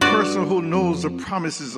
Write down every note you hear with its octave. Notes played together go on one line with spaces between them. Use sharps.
G2 F#4 D5
F2